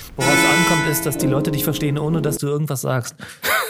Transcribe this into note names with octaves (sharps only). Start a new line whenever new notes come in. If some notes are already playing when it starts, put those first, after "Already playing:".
E3 G#3 C#4 F4 A4 B4
D3 F3 G#3 C4 D#4
E3 G#3 B3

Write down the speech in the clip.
worauf es ankommt, ist, dass die Leute dich verstehen, ohne dass du irgendwas sagst.